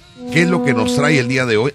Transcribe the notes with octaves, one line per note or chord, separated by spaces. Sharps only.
B3